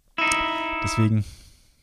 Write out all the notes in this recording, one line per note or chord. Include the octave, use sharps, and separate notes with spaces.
D#4 E4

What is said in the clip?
Deswegen